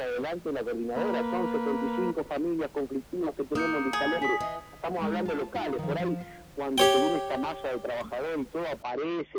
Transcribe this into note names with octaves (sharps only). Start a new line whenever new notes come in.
A#3 B4
A#3 D#6 G6 C#7
G#4 G#6
A#2 G#5 D#6 B6
E3 D#5
G#3 D#4
F4 A5
D#4 F4 F#4
D#3 F3
F3
F4
G4 C#5 G5